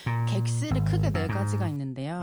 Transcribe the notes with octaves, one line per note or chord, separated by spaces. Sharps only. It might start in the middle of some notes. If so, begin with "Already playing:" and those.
A#2
G#1
F#2
G#2